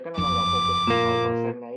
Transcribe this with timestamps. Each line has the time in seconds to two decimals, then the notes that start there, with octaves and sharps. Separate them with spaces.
0.18 F#1 F2 D6
0.87 A#2 A#3